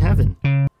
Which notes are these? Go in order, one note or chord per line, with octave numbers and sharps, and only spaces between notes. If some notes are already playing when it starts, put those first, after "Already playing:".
Already playing: G1 F2 C#3
C#3